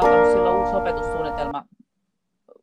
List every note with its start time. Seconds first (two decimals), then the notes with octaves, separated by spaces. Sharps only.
0.02 A#3 D4 A#4